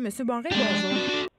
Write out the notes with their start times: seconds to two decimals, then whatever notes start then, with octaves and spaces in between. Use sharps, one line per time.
0.51 G#3 D4 G4
0.92 C4 F#4
1.09 F#4 A4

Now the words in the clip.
Monsieur Bonré, bonjour.